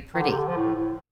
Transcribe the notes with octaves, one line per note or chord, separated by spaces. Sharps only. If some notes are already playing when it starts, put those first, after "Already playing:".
D#3
D3
C3
D3
F3
A2
A2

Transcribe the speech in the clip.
pretty.